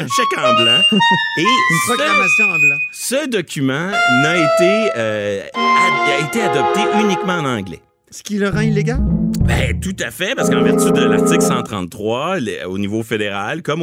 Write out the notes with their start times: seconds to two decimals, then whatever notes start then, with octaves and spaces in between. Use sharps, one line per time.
0.10 C#6
0.43 D#5
0.56 F7
1.00 A#5
1.17 A6
1.45 C6
1.58 B6
1.72 D6
1.87 D#6
2.08 D6
2.21 D#7
2.53 D#7
3.93 F5
4.36 E5
5.56 A#3 G4 C6
5.94 F4 F5
6.36 F4 G#4 B4
8.53 D#3
8.95 B1 G#3
9.07 E3 F3 G#3 A3
9.40 D#2 A#2 D3 F3
10.39 F3 G#3 A#3 C4 G#4 A4